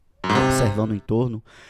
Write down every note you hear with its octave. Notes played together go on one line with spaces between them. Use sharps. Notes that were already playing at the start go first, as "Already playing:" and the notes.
F#2
G#2
C3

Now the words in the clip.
observando o entorno,